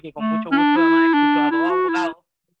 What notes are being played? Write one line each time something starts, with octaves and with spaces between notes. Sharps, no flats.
A3
C#4
D4
E4
D4
E4
F#4
E4